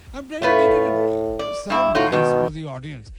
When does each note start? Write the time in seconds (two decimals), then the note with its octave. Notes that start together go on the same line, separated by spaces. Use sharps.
0.42 A2 A3 F4 B4
1.39 D5
1.70 G2 E4
1.95 A2 D#4 F4 F#4
2.12 G#2 B2 D#3